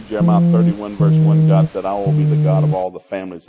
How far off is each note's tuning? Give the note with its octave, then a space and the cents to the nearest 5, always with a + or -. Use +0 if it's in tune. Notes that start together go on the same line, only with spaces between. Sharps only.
F3 -35
D#3 +20
D3 +45